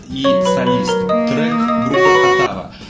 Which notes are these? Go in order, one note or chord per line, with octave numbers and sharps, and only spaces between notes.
F#3 C#5 C#6
B4 B5
B4 B5
A#4 A#5
A#3 D#5 D#6
D#6
E6
D#5 D#6
D#6
F#4 C#5 C#6
A#5
B4 B5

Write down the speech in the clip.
и солист. Трек группы Атава.